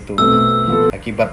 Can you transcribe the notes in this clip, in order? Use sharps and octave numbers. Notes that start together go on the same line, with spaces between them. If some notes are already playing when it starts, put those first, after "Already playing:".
B2 A3 C4 E6
F3 B3 F4 A4